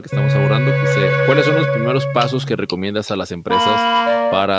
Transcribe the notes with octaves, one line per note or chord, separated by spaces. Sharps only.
C#3 B4 C#5
A#3 B5
D5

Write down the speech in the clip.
que estamos abordando, que dice, ¿cuáles son los primeros pasos que recomiendas a las empresas para